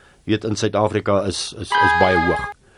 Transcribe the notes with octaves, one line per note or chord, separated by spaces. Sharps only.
G#4 B5 G6